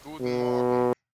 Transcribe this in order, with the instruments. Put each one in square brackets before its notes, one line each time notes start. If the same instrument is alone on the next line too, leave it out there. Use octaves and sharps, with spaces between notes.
[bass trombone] B2